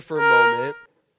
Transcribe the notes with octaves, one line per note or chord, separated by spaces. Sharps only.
A#4